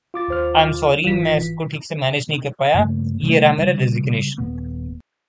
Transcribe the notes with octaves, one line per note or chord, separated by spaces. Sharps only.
F4 D6 A6
D#2 C5 F6
G#1 E3 F4 B6
G2 C#3 A3 A#3
C3 G3 A3 A#3
C#3 G3
D#1 A#2 B3